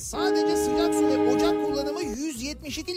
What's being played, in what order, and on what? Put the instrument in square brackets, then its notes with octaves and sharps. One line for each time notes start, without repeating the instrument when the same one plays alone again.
[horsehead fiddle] D#4 G#4